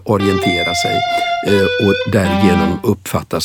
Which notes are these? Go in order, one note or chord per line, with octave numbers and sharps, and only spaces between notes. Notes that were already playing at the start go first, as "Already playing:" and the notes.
G4
F5
B4
G3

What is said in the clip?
orientera sig och därigenom uppfattas